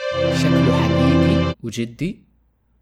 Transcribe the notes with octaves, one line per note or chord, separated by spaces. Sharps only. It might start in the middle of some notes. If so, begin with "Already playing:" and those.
Already playing: C5 D5
F2 C3 E3